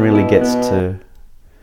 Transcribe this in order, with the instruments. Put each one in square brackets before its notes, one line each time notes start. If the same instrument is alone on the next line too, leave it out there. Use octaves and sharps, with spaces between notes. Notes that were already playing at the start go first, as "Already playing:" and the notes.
Already playing: [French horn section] B2
[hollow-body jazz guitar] E4
B3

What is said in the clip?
really gets to